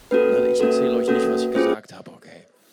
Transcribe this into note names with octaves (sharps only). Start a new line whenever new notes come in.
A#3 C#4 F#4 A4 B4
A#3 C#4 F#4 A4
A#3 C#4 F#4 A4
A#3 C#4 F4 G#4 C5